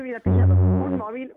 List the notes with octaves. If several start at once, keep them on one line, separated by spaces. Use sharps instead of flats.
F#2